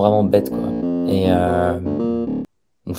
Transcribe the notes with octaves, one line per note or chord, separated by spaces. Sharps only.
F1
C2
A#1
F2
D#1
B2
D2
A#2
D1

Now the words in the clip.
vraiment bête, quoi. Et euh, donc